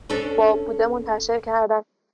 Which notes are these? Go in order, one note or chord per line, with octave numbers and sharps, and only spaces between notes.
C#4 D4 A4